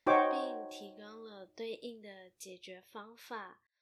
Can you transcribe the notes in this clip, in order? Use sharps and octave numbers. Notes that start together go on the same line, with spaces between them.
D#4 F#4 C5 C#5 G5 D6